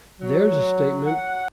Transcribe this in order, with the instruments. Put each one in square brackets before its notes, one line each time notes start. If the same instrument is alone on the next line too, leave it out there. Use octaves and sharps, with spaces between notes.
[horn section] F#3
F#5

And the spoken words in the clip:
there's a statement,